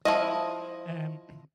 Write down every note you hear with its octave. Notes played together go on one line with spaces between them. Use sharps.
F3 E4 D#5